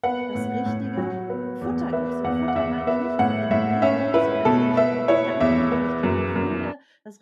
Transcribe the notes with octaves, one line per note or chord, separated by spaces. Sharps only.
B3 F#5
A2
A2
F#3
B3
E2
B3 E5
E2 F#5
F#5
E2 E5
B3 E5
A2 F#5
A2 E5
C#4 E5
E4 B4
B2 A4
B3 E5
E4 C#5
E2 E5
B3
F#2
F#2